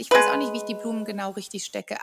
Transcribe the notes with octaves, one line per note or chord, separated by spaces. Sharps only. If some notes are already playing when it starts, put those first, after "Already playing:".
G#3 B4